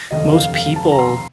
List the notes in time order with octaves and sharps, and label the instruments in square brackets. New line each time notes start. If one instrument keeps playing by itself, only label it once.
[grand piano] F1 D#2 D3 D#5
F5
F5
A5
A#5
C6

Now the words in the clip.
most people